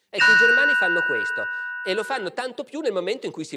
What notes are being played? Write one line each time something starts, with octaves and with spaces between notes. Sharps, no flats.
B5 F#6 G6 A#6 E7 F7